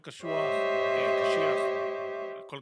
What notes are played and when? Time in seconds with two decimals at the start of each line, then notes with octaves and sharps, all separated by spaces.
0.24 G4 C5 C#5 D#5 E5